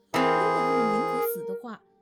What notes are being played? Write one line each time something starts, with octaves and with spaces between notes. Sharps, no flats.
E3 C4 G#4 A#4